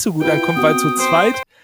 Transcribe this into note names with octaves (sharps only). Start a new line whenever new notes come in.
E4 F4 B4 G5
B3 C4 F#4 D#6
C5 G5